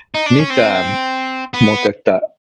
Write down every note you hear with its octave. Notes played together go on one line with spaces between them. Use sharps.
D#4
D4
C#4
C4
B3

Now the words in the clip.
mitään. Mutta että